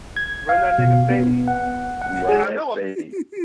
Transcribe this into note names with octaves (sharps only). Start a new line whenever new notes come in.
G#6
F5
B2
B3
F#5
F#5
G#4